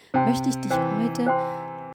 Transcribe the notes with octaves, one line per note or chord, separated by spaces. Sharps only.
C3 C5 G5 C6
E3 C5 G5 C6
C5 G5 C6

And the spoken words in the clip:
möchte ich dich heute